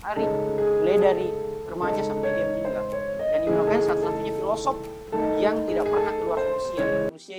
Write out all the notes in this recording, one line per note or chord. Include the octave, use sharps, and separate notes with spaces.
C#3 G#3 D#4 A4
G#4
G#4
A4
C#3 G#3 D#4 A4
C#5
C5
C#5
D#5
C#3 E3 A3 D#4 G#4
A4
G#4
A4
D#3 A3 D#4 A4
G#4
G#4
A4
C5
C#3 E3 G#3 C#5